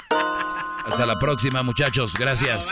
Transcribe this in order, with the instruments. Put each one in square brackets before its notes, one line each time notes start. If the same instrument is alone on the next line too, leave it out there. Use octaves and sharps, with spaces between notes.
[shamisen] F3 D#4 A#4 [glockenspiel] C6 D#6 F#6
[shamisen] A#3 D#5 [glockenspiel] E6 F#7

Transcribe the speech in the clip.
Hasta la próxima, muchachos. Gracias.